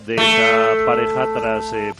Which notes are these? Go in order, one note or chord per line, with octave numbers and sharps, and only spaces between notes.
A3